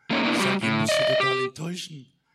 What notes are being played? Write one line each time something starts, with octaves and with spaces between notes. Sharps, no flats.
A3 A#3 C#4 D#4
A#3 B3 D4 E4
G3 F#4 G4
A2
D5 D#5
G4